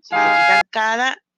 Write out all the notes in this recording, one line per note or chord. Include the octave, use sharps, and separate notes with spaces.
G#3 D#4 G4 F5 G#5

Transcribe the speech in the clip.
Si se fijan, cada